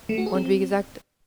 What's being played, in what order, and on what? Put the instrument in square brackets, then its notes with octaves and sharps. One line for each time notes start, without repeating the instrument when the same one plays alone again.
[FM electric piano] A3
F#4
G#4
C4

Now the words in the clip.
Und wie gesagt,